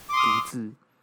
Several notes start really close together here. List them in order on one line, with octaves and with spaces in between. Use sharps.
D6 C6 D#6 F6